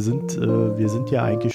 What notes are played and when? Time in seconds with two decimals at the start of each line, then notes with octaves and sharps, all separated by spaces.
0.11 F3 A#4
0.48 D4 C5
0.85 A#2 C5
1.22 F4 D5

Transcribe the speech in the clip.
sind äh, wir sind ja eigentlich